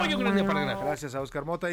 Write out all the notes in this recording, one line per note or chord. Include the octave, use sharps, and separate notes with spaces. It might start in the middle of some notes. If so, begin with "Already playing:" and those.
Already playing: G3
G3